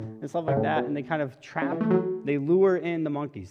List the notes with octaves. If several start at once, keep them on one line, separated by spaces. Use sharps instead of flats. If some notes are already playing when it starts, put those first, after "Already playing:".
Already playing: A2
C#3
A2
B2
C#3
E3
A3
F#3